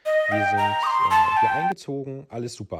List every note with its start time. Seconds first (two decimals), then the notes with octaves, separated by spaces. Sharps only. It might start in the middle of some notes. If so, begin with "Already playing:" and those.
0.06 D#5
0.32 G5
0.57 A#5
0.83 D#6
0.87 C6
1.11 A5
1.37 G5